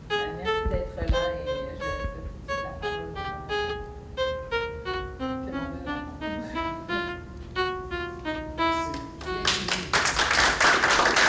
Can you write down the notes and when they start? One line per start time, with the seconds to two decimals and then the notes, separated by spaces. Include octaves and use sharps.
0.10 G#4
0.45 A4
1.13 C5
1.46 C5
1.80 C#5
2.49 C#5
2.82 G#4
3.16 G4
3.49 G#4
4.17 C5
4.52 A#4
4.85 F#4
5.20 C4
5.52 C#4
5.86 D4
6.21 D#4
6.55 E4
6.89 F4
7.56 F#4
7.91 F4
8.25 D#4
8.58 E4
9.25 F#4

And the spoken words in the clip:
merci d'être là et je souhaite toute la parole aux gens que l'on veut apprendre. Merci.